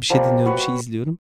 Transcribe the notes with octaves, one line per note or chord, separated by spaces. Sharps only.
F3 G3 A#3 F4
F#4 B4 C#5 F#5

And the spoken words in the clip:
Bir şey dinliyorum. Bir şey izliyorum.